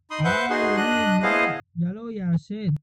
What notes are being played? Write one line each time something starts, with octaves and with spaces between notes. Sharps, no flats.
D#4 B5 C6 D#6
B4 C5 E5 F#5 G6
D#4 F#4 G#4 C6
D4 D#5 F#6
B3 E4 G#4 C5 D#5 F5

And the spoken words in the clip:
Ah, bueno, señora, ya lo voy a hacer.